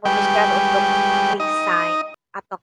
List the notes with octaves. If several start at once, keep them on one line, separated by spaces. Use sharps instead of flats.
G3 G#3 G4 B4 G5 C#6
D#4 D#5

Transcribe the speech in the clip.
memutuskan untuk resign atau